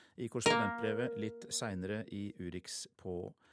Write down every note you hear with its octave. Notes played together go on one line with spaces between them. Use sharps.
A#3 A#4